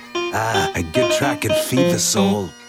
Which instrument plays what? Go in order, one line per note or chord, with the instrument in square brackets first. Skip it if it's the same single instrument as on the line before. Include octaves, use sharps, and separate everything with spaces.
[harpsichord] F4
G4
D#4
F4
D#4
D4
D#4
F3
G3